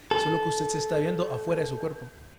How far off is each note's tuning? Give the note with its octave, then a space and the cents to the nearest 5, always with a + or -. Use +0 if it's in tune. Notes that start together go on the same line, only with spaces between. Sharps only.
A4 -20